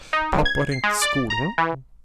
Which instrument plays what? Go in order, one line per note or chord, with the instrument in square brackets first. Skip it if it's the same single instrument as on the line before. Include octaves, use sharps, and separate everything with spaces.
[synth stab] D#4
C#2
G#6
C7
G#3
D5
A#5
E3